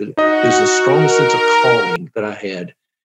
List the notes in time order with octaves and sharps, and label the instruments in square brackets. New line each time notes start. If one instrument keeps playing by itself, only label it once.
[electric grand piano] D#4 D#5 [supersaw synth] F#4
[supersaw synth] A#4